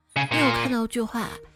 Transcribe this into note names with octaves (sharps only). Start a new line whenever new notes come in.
C#3
A#2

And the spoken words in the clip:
因为我看到一句话，